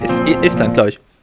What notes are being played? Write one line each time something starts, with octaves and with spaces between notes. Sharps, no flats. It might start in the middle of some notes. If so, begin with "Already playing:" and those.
Already playing: A#2
F3 C4
F3
A#2
A#2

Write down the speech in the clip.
Ist I- Island, glaube ich.